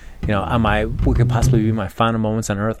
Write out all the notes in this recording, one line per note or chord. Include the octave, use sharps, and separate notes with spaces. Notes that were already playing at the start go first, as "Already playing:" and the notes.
E2
D1
A1 E2
G2 B2
F2 C3
G#2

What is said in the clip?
You know, my what could possibly be my final moments on earth.